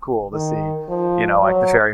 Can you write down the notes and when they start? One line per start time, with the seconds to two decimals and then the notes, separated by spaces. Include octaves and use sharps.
0.33 D#3
0.89 F3
1.44 F#3